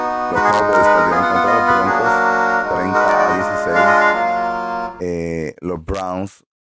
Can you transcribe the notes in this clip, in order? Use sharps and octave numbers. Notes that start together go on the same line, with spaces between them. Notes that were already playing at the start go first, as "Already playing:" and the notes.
Already playing: B3 D#4 F#4
G#3 D#4 F#4 B4
G#4
F#4
A#4
B4
A#4
B3 F4 G#4
F#5
F#5
D#5
B4
F#3 A#3 D4 F#4 G#4
A#4
G#3 D#4 F#4
A#4
B4
D5
D5
D#5
G#3 D4 F4
F5
D#5
F5
F#3 A#3 F4